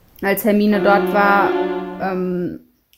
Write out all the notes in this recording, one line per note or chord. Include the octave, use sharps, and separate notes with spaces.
F#3 D4 F4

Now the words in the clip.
als Hermine dort war, ähm,